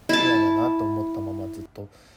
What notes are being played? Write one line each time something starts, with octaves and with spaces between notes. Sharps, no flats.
E4 A5